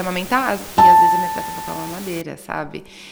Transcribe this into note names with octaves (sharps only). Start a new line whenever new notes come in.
A5